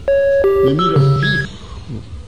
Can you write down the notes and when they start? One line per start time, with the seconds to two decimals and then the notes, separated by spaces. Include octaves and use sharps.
0.08 C#5
0.44 G4
0.79 E6
0.96 C#3
1.23 G#6